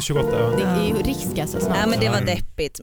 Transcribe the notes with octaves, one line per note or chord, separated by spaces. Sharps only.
D2 D3 F3 A#4
B4
A#4
E1 E2 B2 B4
D#2 D3 F3 G#3
E2 B2 G3
A#4
F#1 E2 C#3 F#3 A3 B4
C5